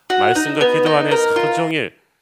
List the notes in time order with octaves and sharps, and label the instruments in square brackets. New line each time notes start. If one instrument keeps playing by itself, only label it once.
[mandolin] F#4
D#4
B3
D#4
A#4
F4